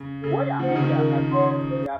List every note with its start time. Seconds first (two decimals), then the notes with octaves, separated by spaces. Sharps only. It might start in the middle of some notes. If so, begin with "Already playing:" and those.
Already playing: C#3
0.23 C#3 A4
0.59 F3 C5 F#5
0.68 D#3
0.75 C#3
0.84 D#3
0.96 A#4
1.32 C#5 F#5 C6
1.69 C5